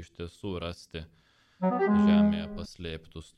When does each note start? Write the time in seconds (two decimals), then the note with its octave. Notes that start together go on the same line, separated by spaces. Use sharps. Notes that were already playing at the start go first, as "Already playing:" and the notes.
1.62 F#3
1.70 B3
1.79 G4
1.87 G#3